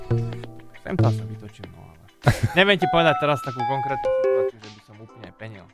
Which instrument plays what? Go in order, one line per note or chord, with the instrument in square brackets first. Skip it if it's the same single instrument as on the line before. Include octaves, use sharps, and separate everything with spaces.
[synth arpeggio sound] A#2
A2
[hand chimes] F#5
E6
G#5
C5
G4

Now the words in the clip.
Sem tam sa vytočím, no ale... Neviem ti povedať teraz takú konkrétnu situáciu, že by som úplne penil.